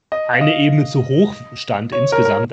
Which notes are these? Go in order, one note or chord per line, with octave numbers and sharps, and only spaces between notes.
D#5
F5
D#5
C#5
A#4
A#4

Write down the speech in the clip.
eine Ebene zu hoch stand insgesamt,